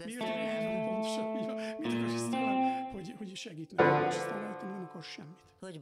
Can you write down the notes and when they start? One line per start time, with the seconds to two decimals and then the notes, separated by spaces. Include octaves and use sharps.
0.21 A3
1.85 A#2
2.33 C4
3.78 D3 F3 B4 D5 F#5